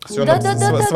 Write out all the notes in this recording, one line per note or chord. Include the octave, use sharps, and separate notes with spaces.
G#3
A#2
A#2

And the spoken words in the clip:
Все, Да, нам да, с, да, с- да, с да.